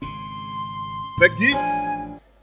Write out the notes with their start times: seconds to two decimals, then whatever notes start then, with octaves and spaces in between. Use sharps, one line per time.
0.02 G#1 C#3 C#4 C6
1.17 A2 G3
1.52 A1 F3 G3 C#4 D4 G#5